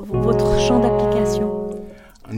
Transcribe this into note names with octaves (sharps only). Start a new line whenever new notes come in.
A1 B2 F#3 G#3 F#4